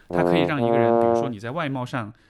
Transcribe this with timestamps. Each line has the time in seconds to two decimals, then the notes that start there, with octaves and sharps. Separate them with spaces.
0.10 F2
0.58 A#2